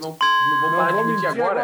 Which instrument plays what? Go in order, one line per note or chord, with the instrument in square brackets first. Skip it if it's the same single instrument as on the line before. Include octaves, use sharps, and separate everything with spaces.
[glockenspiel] C6 G#6